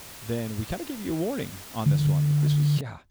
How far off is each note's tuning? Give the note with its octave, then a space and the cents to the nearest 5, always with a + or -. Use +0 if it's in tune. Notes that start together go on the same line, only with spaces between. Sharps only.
D3 +0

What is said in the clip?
then we kind of gave you a warning on this one that this was, Yeah,